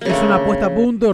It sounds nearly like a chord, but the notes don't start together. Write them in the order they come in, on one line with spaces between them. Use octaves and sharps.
A#3 C#3 A3 D4